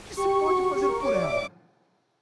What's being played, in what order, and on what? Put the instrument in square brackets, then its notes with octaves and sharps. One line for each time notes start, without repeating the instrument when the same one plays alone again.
[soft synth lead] G4 [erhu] C#6
[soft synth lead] G4
[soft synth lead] F#4 [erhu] C#6
[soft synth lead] G4
A#4
[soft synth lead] C#5 [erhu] D6
[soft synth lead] D5
E5
D5